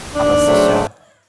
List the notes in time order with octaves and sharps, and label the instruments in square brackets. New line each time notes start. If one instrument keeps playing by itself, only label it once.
[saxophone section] D#2 D4
C#3 F#3 A3 C4